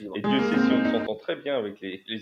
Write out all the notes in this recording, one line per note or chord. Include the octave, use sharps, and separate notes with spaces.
G#3
A#3
C4
D#4
D#4